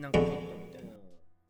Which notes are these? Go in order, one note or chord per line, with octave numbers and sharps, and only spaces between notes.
F2 D3 G#3 B3 C#6